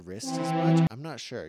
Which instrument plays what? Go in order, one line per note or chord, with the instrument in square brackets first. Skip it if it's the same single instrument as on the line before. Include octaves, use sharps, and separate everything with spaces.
[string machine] E3 [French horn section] C4